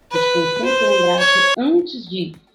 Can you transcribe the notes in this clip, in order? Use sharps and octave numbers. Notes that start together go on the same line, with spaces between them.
B4
C5
C#5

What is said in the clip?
A gente tem que sempre lembrar que antes de